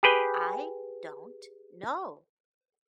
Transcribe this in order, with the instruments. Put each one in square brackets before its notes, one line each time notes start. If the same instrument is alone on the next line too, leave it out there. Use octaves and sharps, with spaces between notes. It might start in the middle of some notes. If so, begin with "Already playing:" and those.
[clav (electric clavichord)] G4 G#4 B4 G5